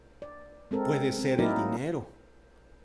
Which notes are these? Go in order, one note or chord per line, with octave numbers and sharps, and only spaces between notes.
D5
G#3 C4 A4 A#4
C4
F#3 A#3 D#4 E4 A#4 D5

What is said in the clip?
Puede ser el dinero.